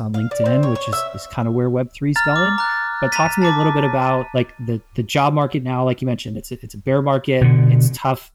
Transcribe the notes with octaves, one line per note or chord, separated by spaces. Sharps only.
F5
D5
C4
C#5
C#5
E5
A#5 F6 A6
D6
A#5 F#6
A#5 A6 B6 D#7
A5 D6
B2 D3